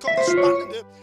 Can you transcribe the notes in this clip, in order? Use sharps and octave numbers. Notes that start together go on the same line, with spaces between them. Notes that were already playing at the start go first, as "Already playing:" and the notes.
E5
C5
F4
C#5